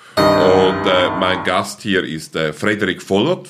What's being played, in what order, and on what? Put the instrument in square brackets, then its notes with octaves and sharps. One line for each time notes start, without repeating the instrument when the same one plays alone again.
[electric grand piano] C2 G2 D#3 [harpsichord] D#5